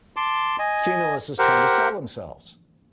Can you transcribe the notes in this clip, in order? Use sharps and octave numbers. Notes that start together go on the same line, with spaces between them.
A5 C6 D6
D#5 G#5
G4 A#4 C5 F#5